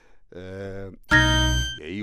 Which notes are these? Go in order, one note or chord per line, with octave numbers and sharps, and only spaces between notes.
B1 D#4 F6 G6 G#6 A#6